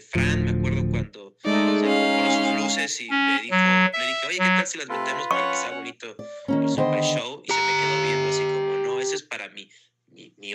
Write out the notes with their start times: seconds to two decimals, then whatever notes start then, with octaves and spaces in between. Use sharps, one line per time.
0.15 D1 D2 A2 F3
1.45 G#3 A3 D#4 D5
1.83 C#4 F5
3.10 C#4
3.51 F#3
3.93 E5
4.39 F#3
4.90 C3 A3 F4 A4 B4
5.31 C#4 C#5 F#5 C#6
6.19 D5
6.48 D#3 A#3 C#4
6.77 D3 D#3 B3 C5 D#5 G5
7.49 G4 A#5